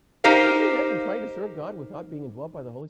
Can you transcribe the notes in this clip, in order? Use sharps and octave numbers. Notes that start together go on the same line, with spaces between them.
D#4 G4 A#4 C5 F5